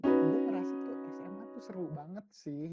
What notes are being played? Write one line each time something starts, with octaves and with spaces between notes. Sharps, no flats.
C#4 D#4 F#4 B4